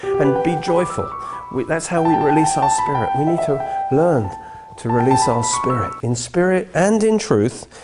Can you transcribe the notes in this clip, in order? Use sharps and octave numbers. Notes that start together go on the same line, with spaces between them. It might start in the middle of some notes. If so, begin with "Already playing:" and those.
G4
G4
B4
G5
G5
B5
D6
E6
D6
C#6
D6
B5
G5
A5
G5
A5
G5
A5
G5
A5
B5
G5
E5
E5
G5
A5
A5
G5
A5
B5
B5
C#6
E6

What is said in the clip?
and be joyful. We, that's how we release our spirit. We need to learn to release our spirit in spirit and in truth.